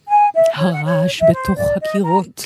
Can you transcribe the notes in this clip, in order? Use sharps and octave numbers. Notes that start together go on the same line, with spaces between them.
G#5
E5
C#5
F#5
C#5
E5
C5
D5
D#5
A#5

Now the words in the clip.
הרעש בתוך הקירות.